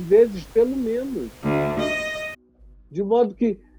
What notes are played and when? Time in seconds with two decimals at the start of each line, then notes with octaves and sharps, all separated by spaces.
1.43 D2
1.79 D#5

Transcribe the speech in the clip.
vezes pelo menos. De modo que